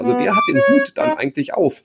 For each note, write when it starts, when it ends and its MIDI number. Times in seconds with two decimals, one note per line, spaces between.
0.03 0.24 59
0.31 0.50 86
0.55 0.84 73
0.99 1.13 63